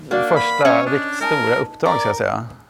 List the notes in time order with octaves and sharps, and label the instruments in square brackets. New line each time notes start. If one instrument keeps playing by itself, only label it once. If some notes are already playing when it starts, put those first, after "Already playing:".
[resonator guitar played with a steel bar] A#3 [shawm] D4 [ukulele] F#4 D5 F5
[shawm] B5
[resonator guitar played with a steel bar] C#4 [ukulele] C5 E5 F5 [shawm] C#5
[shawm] D4 [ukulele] D#5
[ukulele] D#4 G#5 A5 [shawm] A#4
[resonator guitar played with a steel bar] A#4 [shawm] D5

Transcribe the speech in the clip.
första riktigt stora uppdrag, ska jag säga,